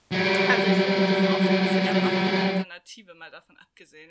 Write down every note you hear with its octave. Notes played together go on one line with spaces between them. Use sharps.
F#3 G3